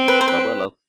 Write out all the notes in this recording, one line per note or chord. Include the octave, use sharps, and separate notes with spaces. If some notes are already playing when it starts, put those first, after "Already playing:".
Already playing: C4
B4
C5
B4